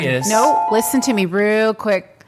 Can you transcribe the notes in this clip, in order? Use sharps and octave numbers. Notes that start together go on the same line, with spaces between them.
A5
F5
G#5
G#5
B5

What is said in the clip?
curious. No, listen to me real quick.